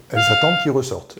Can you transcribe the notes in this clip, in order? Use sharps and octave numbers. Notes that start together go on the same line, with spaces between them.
F5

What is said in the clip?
Elles attendent qu'il ressorte.